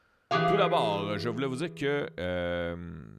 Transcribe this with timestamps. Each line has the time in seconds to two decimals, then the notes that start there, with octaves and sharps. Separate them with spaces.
0.31 E3 C4 G4 G#4 F5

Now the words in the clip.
Tout d'abord, je voulais vous dire que